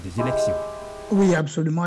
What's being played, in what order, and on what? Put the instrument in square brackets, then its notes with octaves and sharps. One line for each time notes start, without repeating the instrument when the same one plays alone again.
[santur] G#3 E4 G4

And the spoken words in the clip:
des élections. Oui, absolument,